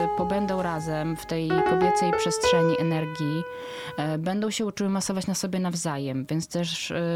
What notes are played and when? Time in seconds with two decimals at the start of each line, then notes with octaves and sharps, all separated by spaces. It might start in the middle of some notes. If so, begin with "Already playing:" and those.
Already playing: G#4
1.50 F#4
1.58 G#4
1.66 F#4
1.82 G#4
2.13 A4
2.44 B4